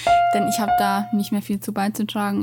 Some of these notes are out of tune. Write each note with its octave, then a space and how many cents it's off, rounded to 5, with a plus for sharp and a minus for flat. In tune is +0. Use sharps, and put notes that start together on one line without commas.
F5 -5
F5 +45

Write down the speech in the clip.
denn ich habe da nicht mehr viel zu beizutragen.